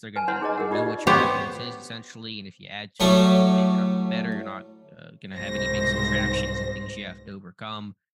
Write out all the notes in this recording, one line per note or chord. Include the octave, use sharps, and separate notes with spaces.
B4 G#5 A5
E4 B4 C#5 F#5 A#5 C6
D#4 G#4 B4 C#5 D#5 A#5
G#4 A#4 F#5
D#4 F4 G4 D5 D#5
B3 G4 C5 C#5
A2 F#3 G3 A3 C#6
C2 G#2 B2 C5 A#6